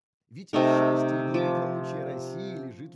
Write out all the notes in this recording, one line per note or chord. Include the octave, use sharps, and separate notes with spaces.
C3 A3 D#4 A#4
F3 D6